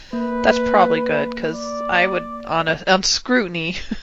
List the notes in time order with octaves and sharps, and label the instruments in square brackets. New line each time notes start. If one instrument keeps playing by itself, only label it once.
[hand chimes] A#3 [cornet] B4
[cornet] D5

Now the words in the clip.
that's probably good because I would on a on scrutiny,